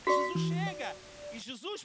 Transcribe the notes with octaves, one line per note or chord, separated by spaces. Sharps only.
F#4 D5 C#6 B6
E3
D5